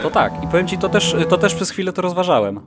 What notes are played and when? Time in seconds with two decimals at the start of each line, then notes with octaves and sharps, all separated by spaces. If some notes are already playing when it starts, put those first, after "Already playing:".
0.12 E2 A5
0.37 E2
0.60 F3
0.83 E3 A5
1.07 E3